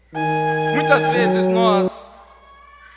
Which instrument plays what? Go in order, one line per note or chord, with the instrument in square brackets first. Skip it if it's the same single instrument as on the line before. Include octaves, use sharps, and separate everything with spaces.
[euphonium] D#3 [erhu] G#5
[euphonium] F#3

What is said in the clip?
Muitas vezes nós,